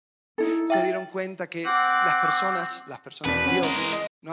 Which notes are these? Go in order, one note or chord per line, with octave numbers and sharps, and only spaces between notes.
D#4 E4 A4
E5 G5 A6
C4 F#5 D6
E1 D4 B4 B6
C4 C#4 F#5
G#3 A#4
E3
D#5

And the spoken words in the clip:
Se dieron cuenta que las personas, las personas, Dios, no